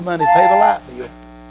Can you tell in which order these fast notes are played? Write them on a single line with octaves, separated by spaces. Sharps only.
A5 F5 A#5 G5